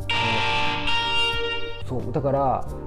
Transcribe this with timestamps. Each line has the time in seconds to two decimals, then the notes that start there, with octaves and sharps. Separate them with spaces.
0.11 D4 A#4
0.89 A#4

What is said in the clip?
あのそうだから